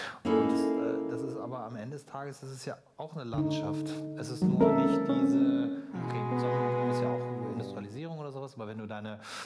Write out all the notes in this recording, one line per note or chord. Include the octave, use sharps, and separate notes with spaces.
A#3 C#4 D#4 E4 G#4 A4
D3 D#4
D#3 F#3 G#3 A#3
A#3 C4 C#4 A4 A#4 E5
C4 C#4
B2 G#3
B3
G2